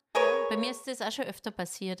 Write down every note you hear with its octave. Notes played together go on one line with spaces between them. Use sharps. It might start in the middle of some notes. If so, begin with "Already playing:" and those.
G#4 A#4 B4 C#5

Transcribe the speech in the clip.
Ja, Bei mir ist das auch schon öfter passiert.